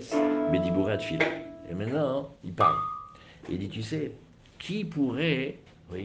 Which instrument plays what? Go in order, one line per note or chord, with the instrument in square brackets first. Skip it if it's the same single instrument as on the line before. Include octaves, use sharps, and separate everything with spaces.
[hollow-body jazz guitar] B3 D4 E4 F4 A4 E5
[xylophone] D6 D#6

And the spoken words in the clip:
fila. Et maintenant, il parle. Il dit, tu sais, qui pourrait